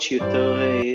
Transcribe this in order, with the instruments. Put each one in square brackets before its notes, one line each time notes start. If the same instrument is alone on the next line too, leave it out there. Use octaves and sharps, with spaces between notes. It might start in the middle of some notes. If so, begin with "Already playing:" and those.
[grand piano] G2 G3 E4 C5 [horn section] D5